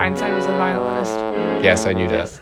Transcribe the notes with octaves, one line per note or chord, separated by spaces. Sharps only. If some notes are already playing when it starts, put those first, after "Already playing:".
Already playing: C#3
B3 F#4 B4 D5
B2
A2
G#2 F3 A3 C#4 G#4
A2
A2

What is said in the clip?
Einstein was a violinist? Yes, I knew that.